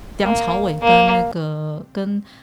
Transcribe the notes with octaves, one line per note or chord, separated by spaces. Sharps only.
A#3
A#3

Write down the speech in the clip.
梁朝伟跟那个跟